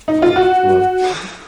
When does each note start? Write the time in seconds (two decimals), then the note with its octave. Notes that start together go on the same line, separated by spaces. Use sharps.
0.08 D#4
0.22 F4
0.36 F#4